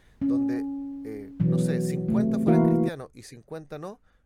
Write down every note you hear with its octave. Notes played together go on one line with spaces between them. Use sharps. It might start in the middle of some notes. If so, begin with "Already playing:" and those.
C#4
B2 E3 F#3
C3 A3
E3 A#3 E4 F#4 A#4 F5